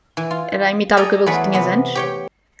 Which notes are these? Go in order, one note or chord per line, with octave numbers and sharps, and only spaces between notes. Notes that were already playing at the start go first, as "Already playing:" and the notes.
E3
F4
A4 D5 D#5 G5 G#5 A#5
E2 F#3 A3 G#4 B4 F#5
C3 B3
G4 C#5 G5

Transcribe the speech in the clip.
Era a imitar o cabelo que tu tinhas antes?